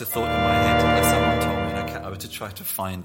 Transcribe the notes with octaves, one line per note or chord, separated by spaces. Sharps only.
D#2 A#2 B4 D5 F5